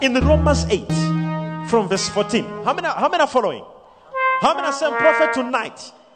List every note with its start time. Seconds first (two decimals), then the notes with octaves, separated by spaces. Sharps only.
0.21 D#2 E3
0.89 E3 D#4
1.95 G#3
4.14 C5
4.54 C#4
4.85 A#3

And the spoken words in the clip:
In Romans 8, from verse 14. How many, how many are following? How many are saying, Prophet, tonight,